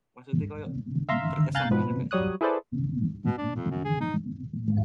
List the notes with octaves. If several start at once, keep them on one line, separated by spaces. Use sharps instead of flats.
E5 F5 A#5 C6 E6
F5 G#5 A#5 F#6 G6 A6
B2 F3 B4
F#3 G3 C#5 D#6 F#6
E4 G#4 A4 B4 C5 D5
B2
D4
F2
F#2
G#4
D#4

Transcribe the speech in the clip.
Maksudnya koyo berkesan banget gak sih?